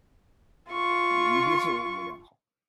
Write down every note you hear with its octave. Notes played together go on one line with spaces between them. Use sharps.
F4 C#6